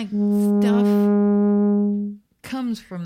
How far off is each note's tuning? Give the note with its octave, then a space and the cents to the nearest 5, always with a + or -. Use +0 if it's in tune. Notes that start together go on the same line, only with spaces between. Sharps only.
G#3 -25